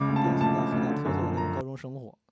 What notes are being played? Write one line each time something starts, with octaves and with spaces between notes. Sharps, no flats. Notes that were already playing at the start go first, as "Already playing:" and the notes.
Already playing: C#2 C#3 D6
D2
A5
F3
D2 A5
C#3
D2
D3
F#2
F3
A#5